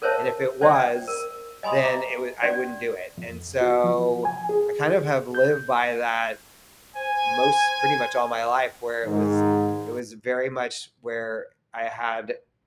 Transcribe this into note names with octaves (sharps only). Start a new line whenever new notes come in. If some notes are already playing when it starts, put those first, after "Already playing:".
A4 A#4 C5 C#5 E5 A5
C#4 C5 D5 E5 G5
A#4
D#5 G#5 B5 C6 D#6
E5 A#5 D6
C#4 F#4 D5
F2
F#4
F3
G#5
G#4
G6
C5 G#5
G#2 D#3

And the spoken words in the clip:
And if it was, then it would, I wouldn't do it. And so I kind of have lived by that most pretty much all my life where it was, it was very much where I had